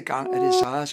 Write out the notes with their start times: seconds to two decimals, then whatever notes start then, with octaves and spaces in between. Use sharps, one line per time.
0.23 F#4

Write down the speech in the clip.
gang, at Esajas